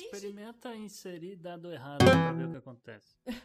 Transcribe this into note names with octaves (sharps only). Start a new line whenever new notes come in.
B2
C4
E3